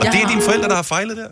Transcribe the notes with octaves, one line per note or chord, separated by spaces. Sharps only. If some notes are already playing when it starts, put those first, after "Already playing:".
Already playing: A#3 F#4
F#4
G#4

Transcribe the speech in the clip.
og det er dine forældre, der har fejlet der?